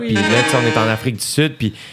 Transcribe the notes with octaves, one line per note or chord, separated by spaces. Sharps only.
G3
D#4
F3
C#4
D#3